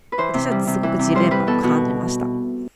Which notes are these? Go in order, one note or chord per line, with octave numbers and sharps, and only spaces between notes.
B4
E3 C5
C3
G3
C3
E3
C3
G3 C5
G3 B4
B2 A4
B2 F#4